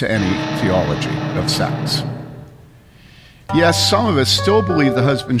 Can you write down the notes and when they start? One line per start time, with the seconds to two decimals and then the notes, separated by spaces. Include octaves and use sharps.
0.16 B2 D3 D#3 A3 D#4 A4
3.49 G2 G3
4.38 C#5
4.70 G4 D5 F#5